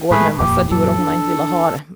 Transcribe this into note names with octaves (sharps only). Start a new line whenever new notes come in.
A2 G#3 A3 G#4 B4
D#1 F2 A#2 G4
F#2 A#2 F#3 A4
D4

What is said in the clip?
gård med en massa djur och hon har inte velat ha